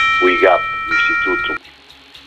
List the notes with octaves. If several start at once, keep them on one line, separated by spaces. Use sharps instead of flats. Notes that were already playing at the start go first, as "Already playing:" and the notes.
Already playing: E6 A#6 D7 G7
F6 A#6 D7